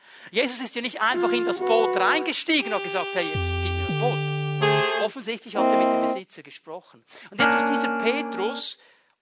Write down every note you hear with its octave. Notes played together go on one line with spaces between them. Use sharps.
F4
F#4 B4
G4
F2
D3
A3 G#4 C5
A#3 C4 E4 D#5
A#3 C#4 D4